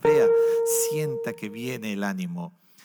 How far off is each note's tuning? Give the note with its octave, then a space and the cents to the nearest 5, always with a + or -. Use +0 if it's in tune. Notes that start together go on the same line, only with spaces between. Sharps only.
A#4 -20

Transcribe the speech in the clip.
vea sienta que viene el ánimo.